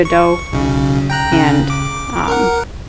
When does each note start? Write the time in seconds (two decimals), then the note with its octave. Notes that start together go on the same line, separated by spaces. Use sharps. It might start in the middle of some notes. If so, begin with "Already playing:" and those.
0.05 C#6
0.53 B1 C#3
1.10 G5 A#5 F#6
1.32 C#3
1.70 D6
2.28 A#4 F#5